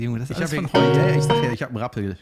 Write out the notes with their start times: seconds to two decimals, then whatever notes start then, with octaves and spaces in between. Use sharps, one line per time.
0.75 B2 D3 C#4 F#4 A#4
1.30 A#3